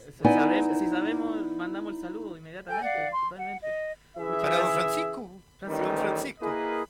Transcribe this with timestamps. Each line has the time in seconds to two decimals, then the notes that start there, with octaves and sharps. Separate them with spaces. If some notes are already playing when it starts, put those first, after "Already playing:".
0.24 B3 D#4 E4 D5 G#5
2.68 A4 G5 G#5 G6
2.82 D5 F5 F#5
3.13 C6
3.38 F#5
3.61 D#5
4.17 C#3 E3 G#4 E5
5.66 A1 D#3 G3
6.40 A#3 E4 G#4 A#4 B4 D#5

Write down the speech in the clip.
Si, Muchas sabem- gracias. si sabemos, mandamos el saludo inmediatamente, totalmente. Muchas Para don gracias. Francisco. Francisco. Don Francisco.